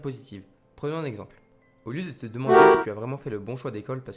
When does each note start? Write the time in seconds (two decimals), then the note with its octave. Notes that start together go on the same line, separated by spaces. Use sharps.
2.47 A3
2.49 F#4
2.52 G4
2.55 A#4
2.58 E4